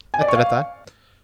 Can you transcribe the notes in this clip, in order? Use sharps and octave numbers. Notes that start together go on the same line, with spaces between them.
G#5
D5
C#6
F5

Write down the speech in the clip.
Etter dette her.